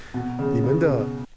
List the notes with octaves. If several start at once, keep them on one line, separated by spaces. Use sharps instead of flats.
B2
C#3
C#3
B2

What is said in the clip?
你们的